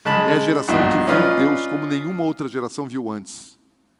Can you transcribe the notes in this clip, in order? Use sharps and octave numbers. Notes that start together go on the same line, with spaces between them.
C#3 G#3 A5 B5
A#1 G2 B2 D#4
C#4 D#4 F4 B4 D5 F5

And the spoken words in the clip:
é a geração que viu Deus como nenhuma outra geração viu antes.